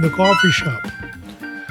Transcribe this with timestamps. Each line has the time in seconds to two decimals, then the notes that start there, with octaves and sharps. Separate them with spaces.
0.24 B5
0.31 E6
0.39 F#6